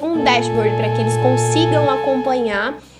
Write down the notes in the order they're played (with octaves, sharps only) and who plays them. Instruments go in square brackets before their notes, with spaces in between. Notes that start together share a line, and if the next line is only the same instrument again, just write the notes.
[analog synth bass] A#2 [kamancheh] A4 G#5